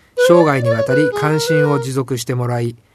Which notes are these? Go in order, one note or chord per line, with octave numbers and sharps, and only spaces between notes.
B4
C5
C#5
D5
C#5
D5
C#5
B4
G#4
A#4
B4
A#4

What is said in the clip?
生涯にわたり関心を持続してもらい